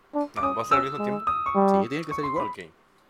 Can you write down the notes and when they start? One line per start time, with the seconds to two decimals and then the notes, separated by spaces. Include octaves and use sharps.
0.15 D4
0.37 D6
0.42 C#4 D#6
0.71 C#4 E6
0.99 G#3
1.27 D#6
1.46 C#6
1.55 G3
2.11 C#6
2.23 C6
2.36 B5